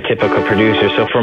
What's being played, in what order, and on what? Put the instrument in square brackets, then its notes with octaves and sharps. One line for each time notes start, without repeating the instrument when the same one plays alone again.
[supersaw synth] D4 F#4 A4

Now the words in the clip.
typical producer. So for